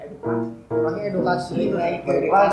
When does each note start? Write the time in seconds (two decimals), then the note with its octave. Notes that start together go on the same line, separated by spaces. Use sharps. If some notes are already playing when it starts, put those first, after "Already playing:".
0.23 A#2 A#3 E4 A#4
0.70 A#2 A#3 E4 A#4
1.17 E3 B3 D#4 F#4
1.64 E3 B3 D#4 F#4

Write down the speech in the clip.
edukasi. Kurangnya edukasi. Balik lagi.